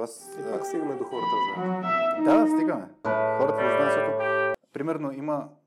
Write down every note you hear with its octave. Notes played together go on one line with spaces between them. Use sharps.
G4
B5
F#3
E5
D#4
A2 A3 B4
G3
G4